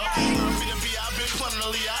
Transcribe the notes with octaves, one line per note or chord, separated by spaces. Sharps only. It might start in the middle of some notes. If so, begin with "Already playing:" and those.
A5
G2 E3 A3 C4 A#5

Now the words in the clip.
I'm feet B, I been putting a Lee.